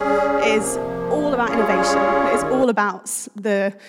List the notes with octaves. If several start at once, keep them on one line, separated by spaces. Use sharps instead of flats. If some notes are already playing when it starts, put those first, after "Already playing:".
Already playing: G3 C#4 G#4
C3 F3 A#3
G3 C#4 F4 G#4 C#5
D#3 G3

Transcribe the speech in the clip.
that is all about innovation, that is all about the,